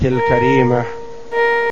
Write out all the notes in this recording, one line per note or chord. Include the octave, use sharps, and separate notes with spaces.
A#4
A#4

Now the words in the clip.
الكريمة